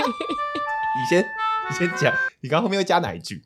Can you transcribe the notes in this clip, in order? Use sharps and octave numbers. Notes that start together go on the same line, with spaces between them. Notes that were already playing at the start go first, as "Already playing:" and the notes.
D6
D5
A5
A5
A4
F#4
C5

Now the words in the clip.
你先你先讲，你刚刚后面又加哪一句？